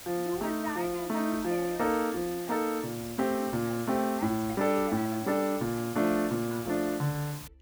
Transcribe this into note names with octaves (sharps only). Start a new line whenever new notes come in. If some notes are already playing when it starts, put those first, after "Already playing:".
F3
A3 D#4
F3
A3 D#4
F3
A#3 D#4 A4
F3
A#3 D#4 A4
A#2
A3 C4 G4
A#2
A3 C4 G4
A2
G3 D4 A4
A2
G3 D4 A4
A#2
F3 A3 D4
A#2
F3 A3 D4
D3